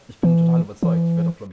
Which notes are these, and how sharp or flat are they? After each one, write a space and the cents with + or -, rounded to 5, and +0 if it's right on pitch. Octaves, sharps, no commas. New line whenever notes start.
E3 +30
E3 +35